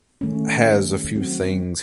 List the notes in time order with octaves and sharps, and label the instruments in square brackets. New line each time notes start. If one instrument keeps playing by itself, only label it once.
[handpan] D#3 A3 C#4
F#3 C4 F#4